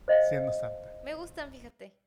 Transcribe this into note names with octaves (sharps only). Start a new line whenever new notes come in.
C5 D#5 F5 G5